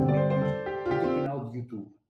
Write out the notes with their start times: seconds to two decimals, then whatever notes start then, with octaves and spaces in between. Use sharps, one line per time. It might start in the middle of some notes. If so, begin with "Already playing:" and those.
Already playing: G2 D3 G3 C4
0.08 D5
0.17 C5
0.30 C5
0.42 A4
0.66 G4
0.86 F4
0.91 G4
1.04 C4